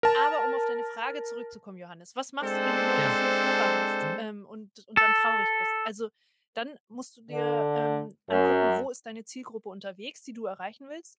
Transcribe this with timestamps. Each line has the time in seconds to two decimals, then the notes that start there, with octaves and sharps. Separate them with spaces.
0.03 A#4 A5
2.42 G#3 C4 D4 A4 C5
4.97 A4
7.30 D3
8.30 F#2